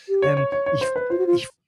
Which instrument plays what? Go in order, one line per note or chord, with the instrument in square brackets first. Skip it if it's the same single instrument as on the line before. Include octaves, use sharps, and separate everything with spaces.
[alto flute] G4
[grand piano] C#5
C#5
C#5
C#5
C5
B4
[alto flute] F4 [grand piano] C5
[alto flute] F#4
F4